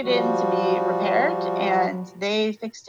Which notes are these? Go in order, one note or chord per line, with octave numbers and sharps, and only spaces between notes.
F3 G3 F#4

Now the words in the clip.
it in to be repaired and they fixed